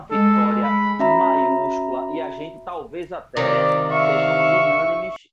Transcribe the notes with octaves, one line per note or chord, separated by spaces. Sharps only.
G#3 A4
B5
C#4 F#4 E5 A#5 B5
G2 C3 D#3 D5
E5 F5 C#6